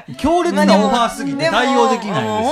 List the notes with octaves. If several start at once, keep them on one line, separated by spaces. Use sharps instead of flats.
E5
G3
F#5
C#4
A#5
G5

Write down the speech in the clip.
強烈なオファーすぎて対応できないですね。